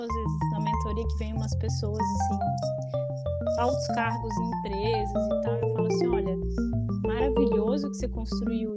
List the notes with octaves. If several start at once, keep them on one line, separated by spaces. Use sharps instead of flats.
D2 C6
D#3
D#3 A#5
D#3
A#5
D2 C6
D2
D2
D2
C3
F2
C3
F2
G3 A#5
F2 G5
G3
F5
C3
C3 D#5
C3
C3 D5
C3
F2 D5
A#3
D#5
F2
C3 D5
A3 F5
A5
A#2
A#5
A#1
A#5
F3
F3 A5
A#1
A5
A#2 A5
G5
A#1
A3 D#5
A3 D5
A#2 A#4
A#2 A4
F3 A4
F3 G4
F4
A#1 G4
F3
A#1
A#3
A2
G3
A#1 A4
A#1 A4
G3 A#4
G3 A4
G3
G3
A#1
A#1
G3
A#3